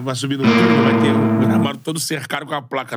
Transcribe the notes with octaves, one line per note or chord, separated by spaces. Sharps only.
A2 A#3